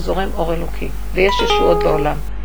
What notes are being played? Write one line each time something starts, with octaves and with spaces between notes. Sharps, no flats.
B5
A#4
G#4